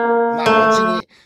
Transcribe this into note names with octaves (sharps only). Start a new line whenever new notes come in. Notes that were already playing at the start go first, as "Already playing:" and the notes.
Already playing: A#3
A3